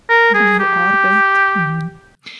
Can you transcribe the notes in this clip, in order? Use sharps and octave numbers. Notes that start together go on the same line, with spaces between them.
A#4
G#4
G4